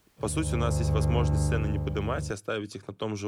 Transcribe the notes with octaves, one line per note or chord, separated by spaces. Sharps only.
D2 G2